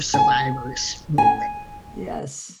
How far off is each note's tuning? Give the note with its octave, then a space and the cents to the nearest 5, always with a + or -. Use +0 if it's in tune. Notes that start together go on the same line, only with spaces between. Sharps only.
G#5 +30
G#5 +0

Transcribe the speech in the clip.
survivors movement. Yes.